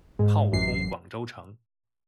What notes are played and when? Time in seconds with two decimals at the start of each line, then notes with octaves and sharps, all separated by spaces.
0.19 G#2
0.52 A1 F#2 C7